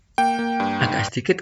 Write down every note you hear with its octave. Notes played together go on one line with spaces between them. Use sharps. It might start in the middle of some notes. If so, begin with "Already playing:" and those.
A#3 G5
A#3
G2
G#2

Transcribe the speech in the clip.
agak sedikit